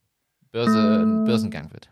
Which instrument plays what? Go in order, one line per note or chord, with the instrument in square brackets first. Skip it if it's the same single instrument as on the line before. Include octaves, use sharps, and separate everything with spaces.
[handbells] A3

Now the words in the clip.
Börse, ein Börsengang wird?